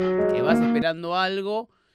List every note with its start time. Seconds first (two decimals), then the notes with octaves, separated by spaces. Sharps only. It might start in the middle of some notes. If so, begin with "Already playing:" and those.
Already playing: F#3
0.18 G#3
0.49 A#3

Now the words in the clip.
Que vas esperando algo